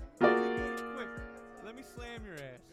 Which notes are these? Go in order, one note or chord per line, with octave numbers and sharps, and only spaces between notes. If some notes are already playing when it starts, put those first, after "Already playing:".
A#3 F4 F#4 G#4 A#4 D5